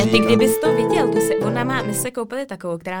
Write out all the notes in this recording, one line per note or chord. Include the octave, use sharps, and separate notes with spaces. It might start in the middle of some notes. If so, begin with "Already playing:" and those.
Already playing: A2 F3 A3
D5
A4
C3 E3 A3 A4
G#4
A4
C3 E3 G3 C#5
C5